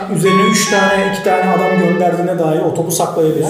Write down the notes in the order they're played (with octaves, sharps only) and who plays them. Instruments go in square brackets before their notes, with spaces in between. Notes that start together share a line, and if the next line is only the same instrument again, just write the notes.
[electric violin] C#6
G#5 B5
A4